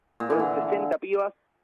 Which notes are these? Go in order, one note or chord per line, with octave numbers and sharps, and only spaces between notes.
A#2
E3
D3